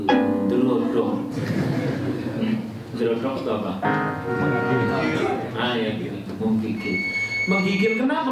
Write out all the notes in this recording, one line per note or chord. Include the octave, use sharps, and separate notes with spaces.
A#3 C4 D4 B4 G#5
D3 D#3 G#3 C4
F#4 A#4
G5
C#7